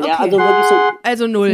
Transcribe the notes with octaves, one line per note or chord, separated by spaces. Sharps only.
G#4 F#5 C6